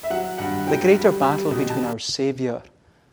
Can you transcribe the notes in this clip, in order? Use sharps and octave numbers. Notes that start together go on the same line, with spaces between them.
E5
F#3 F#5
G2 F#5
F#3 G5
G3
G3
B2
A5